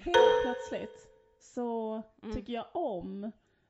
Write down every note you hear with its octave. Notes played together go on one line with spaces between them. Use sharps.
A4 B4 C5 A#5